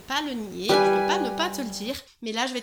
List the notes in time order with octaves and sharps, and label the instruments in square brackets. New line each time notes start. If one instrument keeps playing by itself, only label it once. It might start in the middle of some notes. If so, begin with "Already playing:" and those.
[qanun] G3 B4 G#5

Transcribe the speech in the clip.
pas le nier, je peux pas ne pas te le dire, mais là je vais